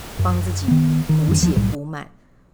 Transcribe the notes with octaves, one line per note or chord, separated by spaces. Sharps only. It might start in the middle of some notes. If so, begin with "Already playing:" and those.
F#2
D#3 B3
D#3
F#2 D#3
D#2 F3
B1 A2 G3